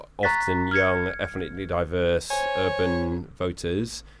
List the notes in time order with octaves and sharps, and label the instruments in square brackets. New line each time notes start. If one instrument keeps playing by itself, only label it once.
[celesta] A#5 C#6 F#6 A6 B6
F6 G#6 C#7
[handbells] C5 G#5 [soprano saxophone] C#5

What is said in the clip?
often young, ethnically diverse urban voters